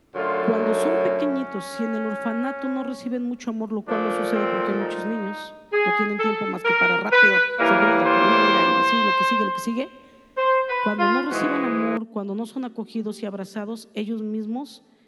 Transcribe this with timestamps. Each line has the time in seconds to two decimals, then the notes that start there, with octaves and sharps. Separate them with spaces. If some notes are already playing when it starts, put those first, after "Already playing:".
0.14 F#2 D3 F#3 A3 F4
0.61 D#4
1.08 C#4
3.86 A#2 F3 A3 D4
4.33 C4
4.79 D#4
5.73 G#4
6.19 A4
6.65 A#4
7.12 B4
7.58 A2 E3 G3 A#3 A#4
8.05 C5
10.37 C5
10.69 B4
10.99 F4
11.30 G#2 E3 G#3 F#4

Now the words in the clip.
cuando son pequeñitos, si en el orfanato no reciben mucho amor, lo cual no sucede porque hay muchos niños, no tienen tiempo más que para rápido servirles la comida y así, lo que sigue, lo que sigue. Cuando no reciben amor, cuando no son acogidos y abrazados, ellos mismos